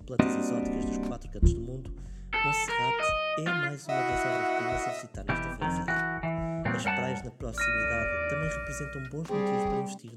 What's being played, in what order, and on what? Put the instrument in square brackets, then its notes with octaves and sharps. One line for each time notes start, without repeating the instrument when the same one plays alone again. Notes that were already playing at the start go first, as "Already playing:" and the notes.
[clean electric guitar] G3 A#3 C4 D4 F#4 D#5
[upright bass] C#4 F4
[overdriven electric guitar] A4
A#4
D#5
F4
[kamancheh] E4 F#4 [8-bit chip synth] D#5 E5 [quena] F#5
[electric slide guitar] B2 E3 G4
F2 D#3
E3 F#4
E3
E2 A#2 F#3 G3 C4
F#2 G3 A#4 F#5 A5
[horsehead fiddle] D5 [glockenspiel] F6 A#6 D#7
[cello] G3 [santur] C4 [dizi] G#4